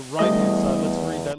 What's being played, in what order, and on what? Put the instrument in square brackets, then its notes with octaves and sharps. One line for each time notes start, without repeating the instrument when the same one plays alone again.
[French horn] E2 [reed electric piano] G3 A3 D#5